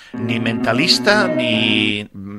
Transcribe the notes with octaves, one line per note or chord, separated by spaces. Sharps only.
B2
B2
B2
B2
B2
B2
B2
D#4
D#4
B2
B2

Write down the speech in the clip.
ni mentalista, ni